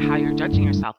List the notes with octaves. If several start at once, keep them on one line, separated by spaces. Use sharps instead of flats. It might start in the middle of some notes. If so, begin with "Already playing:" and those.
Already playing: D3 A3 E4
G2